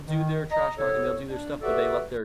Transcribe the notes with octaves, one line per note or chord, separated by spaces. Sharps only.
D#3
D#5 A#5
C2 B3 A4 C#5
D4
F#4 G4 A4 B4 D5 E5